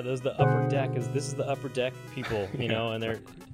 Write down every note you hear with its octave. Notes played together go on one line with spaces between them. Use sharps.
B2 D3 G#4 C5 F#5